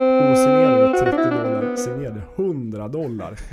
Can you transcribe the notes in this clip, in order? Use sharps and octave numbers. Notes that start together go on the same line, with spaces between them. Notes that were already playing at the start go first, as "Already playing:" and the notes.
Already playing: C4
F#4
F#4
D4
E4
D4
C4
B3
B3